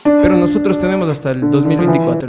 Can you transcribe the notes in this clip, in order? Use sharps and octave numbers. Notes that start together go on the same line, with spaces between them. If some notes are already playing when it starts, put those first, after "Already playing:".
D4
D3
D3
F3
E3